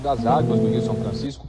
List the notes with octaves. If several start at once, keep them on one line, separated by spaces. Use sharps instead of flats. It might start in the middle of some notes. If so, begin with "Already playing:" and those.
A#3
E3
B2
A3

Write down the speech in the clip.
das águas do Rio São Francisco